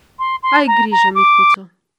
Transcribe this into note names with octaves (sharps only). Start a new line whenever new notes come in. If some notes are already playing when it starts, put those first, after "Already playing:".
C6
C6
A#5
A#5
D6